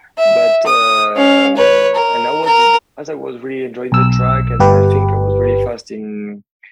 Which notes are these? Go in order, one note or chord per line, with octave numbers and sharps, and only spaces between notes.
E5
D#6
C#4 F5
B4 C#5
A#4
A#4
B1 E6
G1 G4 B4